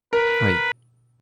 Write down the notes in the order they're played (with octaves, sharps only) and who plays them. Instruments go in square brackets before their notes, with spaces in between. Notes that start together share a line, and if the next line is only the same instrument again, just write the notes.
[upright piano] A#4 [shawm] B4